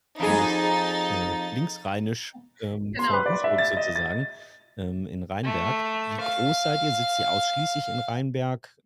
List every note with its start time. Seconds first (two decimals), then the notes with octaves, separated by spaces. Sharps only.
0.20 F2 D#4 G#4 A6
2.99 C6
3.13 B4
3.26 D5
3.44 E5
3.58 A6
3.77 D#5
3.96 A6
5.44 A3
6.20 F5